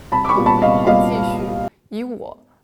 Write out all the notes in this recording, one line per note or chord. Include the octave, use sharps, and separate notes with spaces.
C2 A5 B5
D6
B5 C#6
A#2 G3 B3
A5 B5
C2 D#5 F5
A#2 G3 B3 D#5 F5